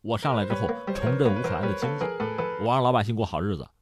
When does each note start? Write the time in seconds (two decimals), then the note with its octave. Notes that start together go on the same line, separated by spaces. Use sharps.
0.23 A#4
0.32 B4
0.41 C5
0.50 G3 B4 C#5
0.69 A#3
0.88 G3 C5
0.95 C#5
1.02 E3 A#4 C5
1.25 A#3 B4 C#5
1.36 B4
1.44 E3 A#4 C5
1.63 G3 B4 C#5
1.82 A#3 A4 B4
2.00 E3 G#4 A#4
2.20 A2 A4 B4
2.38 E3 A4 B4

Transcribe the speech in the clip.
我上来之后重振乌克兰的经济，我让老百姓过好日子。